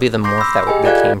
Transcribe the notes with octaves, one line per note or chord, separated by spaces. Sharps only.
C6 D6 G6 A#6 C7
B5 E6
G4 G#4 D#5 G5 G#5
F4 A4 D5 F5 F#6 G#6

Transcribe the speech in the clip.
be the morph that w- that came